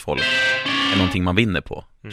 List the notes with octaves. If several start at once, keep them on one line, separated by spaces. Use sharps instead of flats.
C5 E5
C#4 D5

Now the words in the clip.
folk är någonting man vinner på, mm.